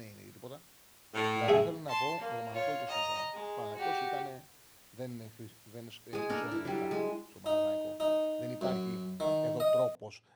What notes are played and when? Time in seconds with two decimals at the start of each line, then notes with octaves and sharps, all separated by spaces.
1.14 A2
1.48 G#4 E5
1.88 A5 C6
2.19 A#3
2.54 F4 C#5
2.89 D#5 A#5
3.33 G#3
3.76 F#4 G4
6.13 G#3 G#4
6.29 D4 A4 A#4
6.51 E4
6.65 F#3 G3
6.91 G#3
7.46 D#4
8.00 D#4
8.61 F#2
9.20 D#3
9.60 D#5